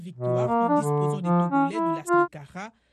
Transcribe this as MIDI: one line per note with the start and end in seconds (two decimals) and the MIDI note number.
0.15 0.44 47
0.48 0.66 58
0.69 0.77 62
0.81 1.15 50
1.21 1.44 53
1.50 1.64 61
1.71 1.94 64
2.07 2.24 65